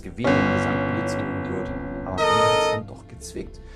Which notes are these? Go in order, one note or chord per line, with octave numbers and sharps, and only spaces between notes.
G1 C#4
A4 A#4 D#5